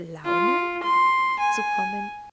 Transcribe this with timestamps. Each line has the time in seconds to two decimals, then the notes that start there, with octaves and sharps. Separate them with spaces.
0.24 F4
0.83 C6
1.40 G#5